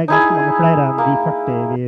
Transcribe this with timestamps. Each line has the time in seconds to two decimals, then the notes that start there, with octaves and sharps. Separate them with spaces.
0.08 D#4 E4 G#4
0.98 A#3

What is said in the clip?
er ganske mange flere enn de 40 vi